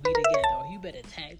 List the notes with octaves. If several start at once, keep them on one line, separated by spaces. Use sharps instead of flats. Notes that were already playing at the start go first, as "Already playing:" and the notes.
B4
A#4
E5
C#5
A5